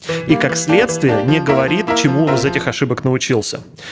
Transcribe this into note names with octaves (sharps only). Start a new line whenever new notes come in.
E3
G3 A#3
E3
A#3 D4 G4
E3
A#3 D4 G4
F3
A#3 E4 A#4 E5
F3
A#3 E4 A#4 E5
F3
C4 F4 A#4 E5
F3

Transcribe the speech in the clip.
И как следствие не говорит, чему он из этих ошибок научился.